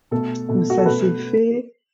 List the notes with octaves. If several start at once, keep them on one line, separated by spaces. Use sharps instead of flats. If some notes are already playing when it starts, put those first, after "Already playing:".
B2 A3 A4
B2 A3
F#4
A4
B2 A3 B4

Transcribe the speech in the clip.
où ça s'est fait